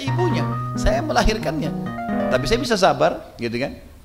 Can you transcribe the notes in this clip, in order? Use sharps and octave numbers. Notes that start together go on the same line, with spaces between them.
B2 A#5
A#5
F#3 A#3 A#5
D5
B2 D#5
G#3 B3
A#2
F#3 A#3
D#3
F#3 B3
A#2 D#5
F5
G#3 B3 D#5
D5
B2 D#5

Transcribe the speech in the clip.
ibunya, saya melahirkannya." Tapi saya bisa sabar, gitu kan?